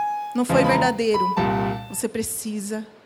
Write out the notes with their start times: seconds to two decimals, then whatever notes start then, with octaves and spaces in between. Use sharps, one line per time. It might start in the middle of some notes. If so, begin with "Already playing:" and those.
Already playing: G#5
0.49 E2 C#3 F3 G#3
0.64 B5
0.72 A#5
1.14 B5
1.37 C2 A#2 G3 A5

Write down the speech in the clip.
não foi verdadeiro, você precisa